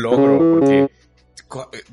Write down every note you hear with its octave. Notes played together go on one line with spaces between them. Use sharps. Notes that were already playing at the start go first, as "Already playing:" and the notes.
B2
C#3
E3
C#3